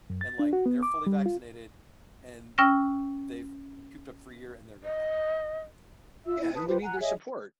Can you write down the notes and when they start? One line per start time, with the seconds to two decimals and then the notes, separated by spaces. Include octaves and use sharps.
0.10 F#2
0.21 A6
0.39 D4
0.53 F#4
0.66 B3
0.83 D6
1.07 G3
1.26 F4
2.58 C#4 G5 E6 F6 A#6
4.84 D#5
6.26 F4 E5 E6
6.39 E4
6.55 B4 A5 D#6
6.67 F4 G4 B4 C5
6.82 F#5 G#5 A#5 F#6
7.01 G#4 C#5 D#5 E5